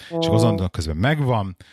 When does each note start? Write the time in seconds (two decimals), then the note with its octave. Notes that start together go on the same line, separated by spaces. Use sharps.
0.13 E3